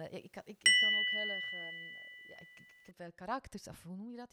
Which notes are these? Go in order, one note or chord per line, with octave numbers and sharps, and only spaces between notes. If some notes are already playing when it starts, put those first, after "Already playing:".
B6 F#7